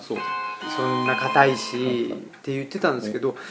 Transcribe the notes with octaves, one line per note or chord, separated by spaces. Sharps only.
G#4 C5 F#5 C6
D#4 F#5 G5 C6
A3 B4 C5 D#5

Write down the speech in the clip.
かそんな硬いし、はいはい。って言ってたんですけど、